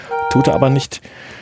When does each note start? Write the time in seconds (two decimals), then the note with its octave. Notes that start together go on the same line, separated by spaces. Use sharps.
0.10 A#4 G5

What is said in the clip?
Tut er aber nicht.